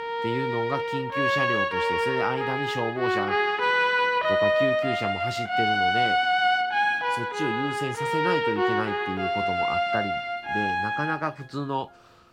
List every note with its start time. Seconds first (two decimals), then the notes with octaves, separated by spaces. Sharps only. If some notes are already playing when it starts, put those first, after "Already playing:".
Already playing: A#4
1.12 C#5
1.75 A#4
2.38 G#4
2.99 F#4
3.31 G#4
3.61 B4
4.24 D#5
4.85 F5
5.49 F#5
6.73 G#5
7.04 B4
7.34 G#4
7.97 A#4
8.59 F#4
8.90 G#4
9.21 F5
10.46 G#5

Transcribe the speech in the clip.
っていうのが緊急車両として、それで間に消防車とか救急車も走ってるので、そっちを優先させないといけないっていうこともあったりで、なかなか普通の